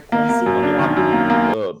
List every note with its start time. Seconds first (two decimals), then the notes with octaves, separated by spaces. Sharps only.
0.12 A#3
0.29 A#3
0.46 F#2
0.63 D4
0.79 D#3
0.97 F#2
1.13 A#3
1.30 A#3